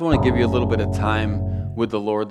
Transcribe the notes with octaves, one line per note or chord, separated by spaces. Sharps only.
F#1 F#2 A2 C#3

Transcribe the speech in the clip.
want to give you a little bit of time with the Lord